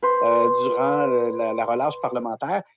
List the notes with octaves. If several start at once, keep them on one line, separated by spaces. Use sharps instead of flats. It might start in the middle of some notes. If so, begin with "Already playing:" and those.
B4 C5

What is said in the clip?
euh, durant la, relâche parlementaire.